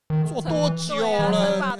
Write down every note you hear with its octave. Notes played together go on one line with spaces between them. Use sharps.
D#3
E3
E3
F#3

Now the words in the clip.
做 多久了？